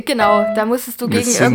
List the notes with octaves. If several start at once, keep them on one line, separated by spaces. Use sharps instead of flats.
E5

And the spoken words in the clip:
Genau, da musstest du gegen Missinio.